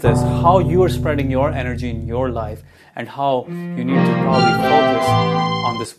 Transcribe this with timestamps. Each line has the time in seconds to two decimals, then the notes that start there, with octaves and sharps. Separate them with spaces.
0.04 F1 B2 D3
3.45 F3
3.89 C3 D#3 F3 G3 A#3
4.29 A1 B2 G4 F6
4.61 C4 G4 E5 G5
5.00 A1 B3 G4 C6
5.35 C6